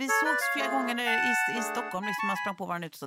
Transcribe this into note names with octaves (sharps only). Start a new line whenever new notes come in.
A4 C#5
B4 D5
C#5 F5
A3 F4 G#4
F#5 A5
A3 D4 G#4
G#5 B5
A5 C#6
G#5 B5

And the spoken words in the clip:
vi sågs flera gånger i, i Stockholm. Liksom man sprang på varandra ute och så.